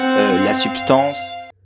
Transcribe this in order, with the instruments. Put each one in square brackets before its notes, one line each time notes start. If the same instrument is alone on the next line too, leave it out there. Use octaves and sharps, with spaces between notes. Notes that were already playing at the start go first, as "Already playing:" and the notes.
Already playing: [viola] C4 [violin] F#5
[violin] F5